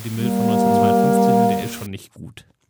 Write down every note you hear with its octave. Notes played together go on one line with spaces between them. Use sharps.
G3 A#3